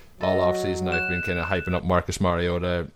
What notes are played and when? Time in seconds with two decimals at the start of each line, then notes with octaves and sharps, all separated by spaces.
0.21 F#3 F#4 A4 D#5
0.92 F#6 E7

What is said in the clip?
all off season I've been kind of hyping up Marcus Mariota.